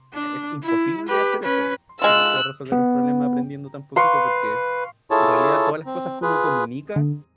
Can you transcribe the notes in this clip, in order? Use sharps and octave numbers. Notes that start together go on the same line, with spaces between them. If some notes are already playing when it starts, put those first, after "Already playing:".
D4
E4
G4 B4
C#4 B4
G#3 F4 E6 F#6
B3
B4 F5 C6 C#6
E4 F4 G#4 A4 C#5 A5
C4
F4 G#4 B4
D3